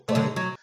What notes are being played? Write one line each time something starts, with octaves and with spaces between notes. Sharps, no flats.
A3
D3 F#3
F#3